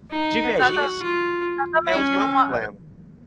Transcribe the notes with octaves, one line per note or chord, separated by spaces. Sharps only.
D#4
F#4
F4
C#4